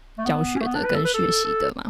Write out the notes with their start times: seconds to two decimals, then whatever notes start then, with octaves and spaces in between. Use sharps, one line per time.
0.18 A3
0.25 B3
0.56 C#4
0.61 A3
0.65 B3
0.75 D4
0.84 B4
0.95 A4
1.05 B4
1.14 A4
1.45 A4